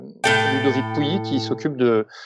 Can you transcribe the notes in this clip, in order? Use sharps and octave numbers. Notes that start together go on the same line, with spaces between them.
A2 A4 G5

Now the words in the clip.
Ludovic Pouilly, qui s'occupe de,